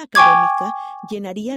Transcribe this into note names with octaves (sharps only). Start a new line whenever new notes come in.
G5 G#5 C#6 D6 G#6